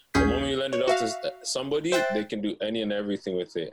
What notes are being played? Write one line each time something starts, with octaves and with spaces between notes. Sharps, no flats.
A#1 D#2 C#4 G#4 G6 B6
C#5
F#4 E5 F5
C5 E5 G5 F#6 A6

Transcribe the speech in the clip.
The moment you lend it out to somebody, they can do any and everything with it.